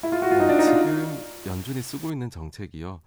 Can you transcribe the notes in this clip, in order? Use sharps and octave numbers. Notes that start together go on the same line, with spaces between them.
E4
F4
F#4
F4
D#4
D4
D#4
F4